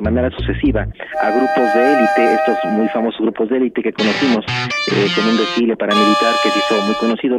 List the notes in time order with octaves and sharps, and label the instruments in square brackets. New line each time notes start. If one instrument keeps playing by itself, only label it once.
[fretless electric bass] E2
A#1
G#1
[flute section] D#5 G5
[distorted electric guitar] G3 C#4
B2
D5
C2 B2
F3
[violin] D5 G#5 [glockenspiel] D6